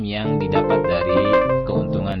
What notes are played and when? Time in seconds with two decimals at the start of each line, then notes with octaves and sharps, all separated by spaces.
0.25 D3 A4
0.41 A#4
0.55 G3 D4 F4 A4
0.64 C5
0.70 A#4
0.85 F3 C5
0.93 D5
1.01 C5
1.09 D5
1.16 C4 D#4 C5
1.25 D5
1.33 C5
1.41 D5
1.45 C3 C5
1.75 D#3 A3